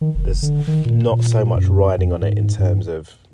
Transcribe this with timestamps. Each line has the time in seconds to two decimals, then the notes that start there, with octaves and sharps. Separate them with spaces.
0.01 D#3
0.15 F1
0.42 D3
0.67 D#3
0.85 A#2
1.12 A#2
1.56 F#2
1.98 F2
2.22 G#2
2.59 G2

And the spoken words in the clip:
there's not so much riding on it in terms of